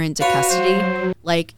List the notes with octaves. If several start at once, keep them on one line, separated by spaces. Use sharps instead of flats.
F4 F#4 B4 C#5
F#3 C5